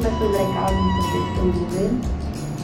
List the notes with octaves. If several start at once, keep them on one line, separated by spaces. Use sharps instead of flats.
B5
F#2